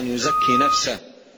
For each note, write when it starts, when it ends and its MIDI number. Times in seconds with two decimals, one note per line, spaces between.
0.24 0.79 87